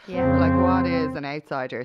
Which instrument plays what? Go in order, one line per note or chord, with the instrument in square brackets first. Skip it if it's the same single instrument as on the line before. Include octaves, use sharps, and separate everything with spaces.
[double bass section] F2 C#3 C4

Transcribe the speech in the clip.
Yeah. But like, what is an outsider?